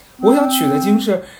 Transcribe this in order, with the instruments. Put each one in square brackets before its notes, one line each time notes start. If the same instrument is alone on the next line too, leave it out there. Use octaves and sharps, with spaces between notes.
[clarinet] C4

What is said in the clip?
我想取的经是